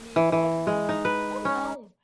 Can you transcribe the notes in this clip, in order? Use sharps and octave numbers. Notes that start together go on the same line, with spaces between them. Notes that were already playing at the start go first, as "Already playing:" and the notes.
E3
E3
G#3
D#4
B4
C#4